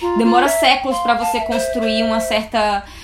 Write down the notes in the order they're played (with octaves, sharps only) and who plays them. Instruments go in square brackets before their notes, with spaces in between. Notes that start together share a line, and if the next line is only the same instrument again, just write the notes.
[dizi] F4 [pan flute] A#5
[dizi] F4
E5
G5
[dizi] F5 [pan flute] C6
[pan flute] A5
[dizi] F5
E5
[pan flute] C5
C5